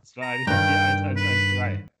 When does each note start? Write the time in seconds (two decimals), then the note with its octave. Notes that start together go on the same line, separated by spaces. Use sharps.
0.22 A#5
0.47 G2 D#3 G5
1.17 B4